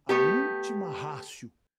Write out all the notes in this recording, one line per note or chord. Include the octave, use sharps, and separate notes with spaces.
A3 B3 G4